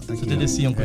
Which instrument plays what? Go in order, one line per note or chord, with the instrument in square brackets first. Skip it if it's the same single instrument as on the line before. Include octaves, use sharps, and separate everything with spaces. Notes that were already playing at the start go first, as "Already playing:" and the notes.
[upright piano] A#2 [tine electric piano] F4
[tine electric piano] E4
[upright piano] G3 C4 D#4 [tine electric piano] F4
[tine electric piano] E4
[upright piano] B1 [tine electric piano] C4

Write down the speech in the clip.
Tá aqui, ó. 75, É.